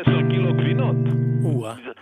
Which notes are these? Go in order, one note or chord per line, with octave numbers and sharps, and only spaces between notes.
B2 D3 A#3 D4 E4 G4